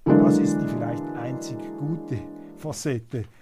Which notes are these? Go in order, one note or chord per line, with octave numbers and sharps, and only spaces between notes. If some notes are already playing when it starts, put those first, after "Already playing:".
D3 E3 F#3 G#3 A#3 D4